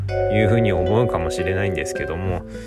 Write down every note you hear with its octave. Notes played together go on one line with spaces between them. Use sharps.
F#4 C5 C#5 D#5 F#5